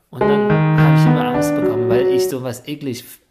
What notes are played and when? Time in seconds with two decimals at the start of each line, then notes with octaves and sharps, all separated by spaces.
0.21 G#3
0.50 D#3
0.78 D#3
1.06 B3
1.34 D4
1.62 F#3
1.90 F#3